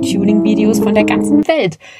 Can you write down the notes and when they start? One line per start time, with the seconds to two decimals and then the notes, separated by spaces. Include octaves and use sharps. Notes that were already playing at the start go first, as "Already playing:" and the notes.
Already playing: C4 C#4 E4
0.11 F#3
0.29 E4
0.46 C#4
0.64 G#3
0.82 A4
1.00 D#4
1.17 G#3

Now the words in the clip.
Tuning-Videos von der ganzen Welt.